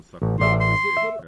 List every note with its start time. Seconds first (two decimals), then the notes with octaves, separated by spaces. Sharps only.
0.22 A1
0.40 A1 D5 E5 C6
0.60 C6
0.97 E5